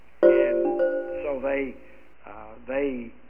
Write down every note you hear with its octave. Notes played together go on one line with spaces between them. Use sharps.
F4 G4 A#4 C5 D5
D4
C5